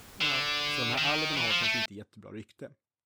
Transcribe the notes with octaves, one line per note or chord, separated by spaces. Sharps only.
D3
D#3
E3
F3
A3